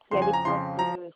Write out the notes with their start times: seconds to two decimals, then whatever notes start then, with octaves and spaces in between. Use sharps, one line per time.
0.11 F2 C#3 F3 C6
0.22 G#5
0.33 A#5
0.45 F2 C#3 F3 C6
0.79 F3 A#5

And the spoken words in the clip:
qui, à l'époque, euh,